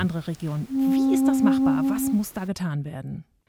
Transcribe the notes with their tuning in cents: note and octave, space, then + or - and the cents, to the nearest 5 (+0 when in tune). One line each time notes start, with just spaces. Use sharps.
C4 +40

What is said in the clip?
andere Regionen, wie ist das machbar? Was muss da getan werden?